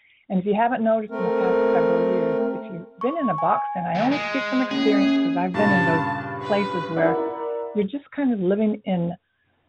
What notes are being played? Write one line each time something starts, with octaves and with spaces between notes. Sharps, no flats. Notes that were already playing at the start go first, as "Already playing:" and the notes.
A3 C4 A#4
C#6
G#5
D#2 A#2
G#3
A#3 C#4 G#4
G2 A#2 C#3 A5
B4
E4 A#4 D5 F#5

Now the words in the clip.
And if you haven't noticed in the past several years, if you've been in a box, and I only speak from experience because I've been in those places where you're just kind of living in,